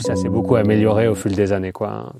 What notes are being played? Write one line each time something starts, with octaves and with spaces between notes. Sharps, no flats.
F#2 F#3 C#4 B4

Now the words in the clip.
ça s'est beaucoup amélioré au fil des années, quoi.